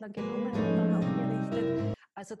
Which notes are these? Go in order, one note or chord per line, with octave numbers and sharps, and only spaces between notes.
G#3 A#3 B4
F3 G#3 A3 C#4 D#4
C3 G3 D#4
F#2 E4 A#4 E5
G#2